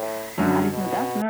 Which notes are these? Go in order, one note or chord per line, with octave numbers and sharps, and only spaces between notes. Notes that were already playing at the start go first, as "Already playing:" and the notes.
Already playing: A2
F#2 D3 F#3 C#4
B2